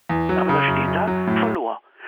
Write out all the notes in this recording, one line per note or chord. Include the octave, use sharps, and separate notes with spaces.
E2
F#3
C#3
F#2
F#2
F#3
A2